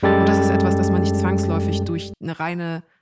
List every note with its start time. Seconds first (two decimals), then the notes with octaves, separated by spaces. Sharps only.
0.03 F#2 G3 G#3 G4 A4 A6